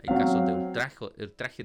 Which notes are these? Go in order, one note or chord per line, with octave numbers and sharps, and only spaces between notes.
F#3 C4 F5